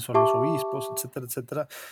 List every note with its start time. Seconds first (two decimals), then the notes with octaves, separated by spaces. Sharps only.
0.14 G4 E5 A5 C#6 D6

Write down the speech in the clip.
son los obispos, etcétera, etcétera,